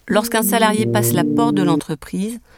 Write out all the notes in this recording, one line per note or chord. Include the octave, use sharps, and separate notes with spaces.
A#3
G3
A#2
D3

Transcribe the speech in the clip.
Lorsqu'un salarié passe la porte de l'entreprise,